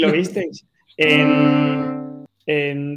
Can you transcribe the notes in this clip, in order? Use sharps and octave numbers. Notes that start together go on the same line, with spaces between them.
D3 C4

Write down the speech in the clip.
lo visteis. En, en